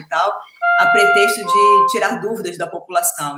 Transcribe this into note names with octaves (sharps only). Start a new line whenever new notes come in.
F5
C5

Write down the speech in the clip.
e tal, a pretexto de tirar dúvidas da população.